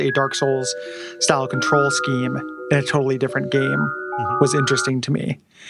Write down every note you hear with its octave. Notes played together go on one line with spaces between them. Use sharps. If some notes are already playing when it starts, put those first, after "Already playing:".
G#6
F4 F#6
B4 D5
F4
B4 D5
D#4 F6
D#6
F6
F#4 B4
D#4
F#4 B4
D#4
F#4 D5
F#6
D#4 F6
D#6
F#4 D5
G#5
D#6
F#4 D6
D#6
F#6
D5 F6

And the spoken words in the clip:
a Dark Souls style control scheme in a totally different game was interesting to me.